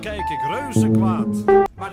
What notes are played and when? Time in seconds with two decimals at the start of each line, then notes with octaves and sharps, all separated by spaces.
0.19 A5
0.76 A2
1.19 G#3
1.48 G4